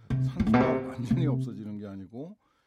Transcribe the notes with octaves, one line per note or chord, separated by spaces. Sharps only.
C3
G#2
A2
B2
C3
C3